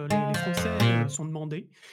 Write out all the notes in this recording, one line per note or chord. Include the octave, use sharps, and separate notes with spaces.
G#3
F3
F2
A#2